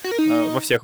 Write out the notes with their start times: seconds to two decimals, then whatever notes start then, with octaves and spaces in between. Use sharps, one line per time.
0.04 F#4
0.11 A#4
0.18 D#4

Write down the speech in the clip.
Э, во всех